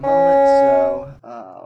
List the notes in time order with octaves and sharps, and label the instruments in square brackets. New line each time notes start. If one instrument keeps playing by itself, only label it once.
[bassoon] C#4